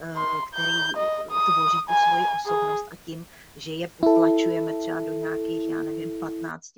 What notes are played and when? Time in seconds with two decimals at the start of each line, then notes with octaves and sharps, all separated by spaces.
0.16 C6
0.54 G6
0.97 D#5
1.31 D#6
1.90 G#5
2.47 G#4
4.03 E4 A4